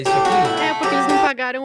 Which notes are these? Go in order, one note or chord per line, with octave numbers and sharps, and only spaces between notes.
A2 G4
F#4
A2
E4
A3
F#3 G4
A2 G4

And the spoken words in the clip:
isso aqui? É, porque eles não pagaram